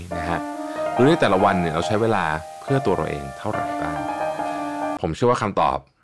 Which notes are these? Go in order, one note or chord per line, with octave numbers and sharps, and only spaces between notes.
D4 D5 F5
D#4
D#5
F5
D#5 G5
F5 G#5
D#5 G5
D5 F5
D4 D5 F5
D#4 G5
G#5
D#5 G5
D4 F5 G#5
D#5 G5